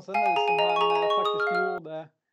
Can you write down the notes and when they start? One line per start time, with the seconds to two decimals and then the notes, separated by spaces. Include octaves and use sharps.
0.14 F5 G#5
0.26 G#5
0.36 G#4 A#5
0.48 G#5
0.59 D#5 A#5
0.70 G#5
0.76 C#6
0.81 G#4 A#5
0.90 G#5
0.95 A#5
1.02 D#5
1.10 C#6
1.25 G#4 D#6
1.40 F6
1.47 F5
1.55 F6